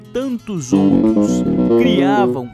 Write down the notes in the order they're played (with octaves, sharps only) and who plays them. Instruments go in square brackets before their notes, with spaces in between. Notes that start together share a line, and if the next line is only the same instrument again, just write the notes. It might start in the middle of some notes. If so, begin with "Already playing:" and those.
[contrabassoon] G2
F#1
A2
G#2
B1
D#1
B1
A#2
F2
C#3
B2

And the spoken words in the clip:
tantos outros, criavam